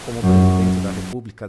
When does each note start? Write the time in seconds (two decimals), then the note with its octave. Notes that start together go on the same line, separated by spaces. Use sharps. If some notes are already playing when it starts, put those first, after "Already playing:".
0.23 F#2